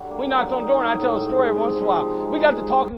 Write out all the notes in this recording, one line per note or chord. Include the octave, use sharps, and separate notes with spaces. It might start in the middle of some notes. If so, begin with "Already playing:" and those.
Already playing: D3 F#3 G3 D4
A#3
F#3
D#4
D#4
A2
G#3
G#3
C3
F3
D#4
G#3
D#4
G#4